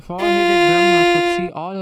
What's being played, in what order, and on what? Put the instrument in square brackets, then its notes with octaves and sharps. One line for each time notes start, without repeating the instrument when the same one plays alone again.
[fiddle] F4